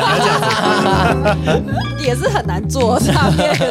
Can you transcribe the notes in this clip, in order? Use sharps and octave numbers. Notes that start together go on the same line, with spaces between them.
D#2 G#4
A#2 G#3 C#4 F#4 E6 E7
B1 C3
C#2
D6 G#6